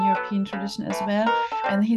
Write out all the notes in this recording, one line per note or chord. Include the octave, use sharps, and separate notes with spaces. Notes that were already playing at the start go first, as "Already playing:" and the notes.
Already playing: A4
F#3 B3
C#3
E3 A3
B2 A#4
A4
G3 C4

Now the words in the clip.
european tradition as well. And he